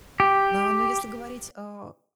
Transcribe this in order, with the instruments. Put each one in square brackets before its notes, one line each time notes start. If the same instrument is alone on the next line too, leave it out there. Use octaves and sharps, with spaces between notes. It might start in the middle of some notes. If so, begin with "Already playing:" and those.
[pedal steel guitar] G4